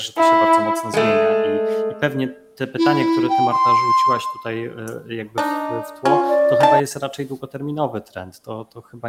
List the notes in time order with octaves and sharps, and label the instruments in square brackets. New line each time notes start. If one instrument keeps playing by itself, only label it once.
[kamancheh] E4
[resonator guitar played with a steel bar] G#3 A3
[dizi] E4
G5
C6
[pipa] D4 D#4
[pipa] C#4 [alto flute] F4
[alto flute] D5
[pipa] D#3 A5